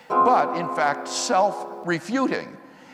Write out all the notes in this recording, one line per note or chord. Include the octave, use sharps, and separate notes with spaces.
G#3 B3 C4 F4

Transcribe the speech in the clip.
but in fact self refuting.